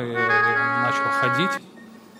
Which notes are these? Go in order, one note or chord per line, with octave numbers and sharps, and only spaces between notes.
F#4
G#4
G#4
C#4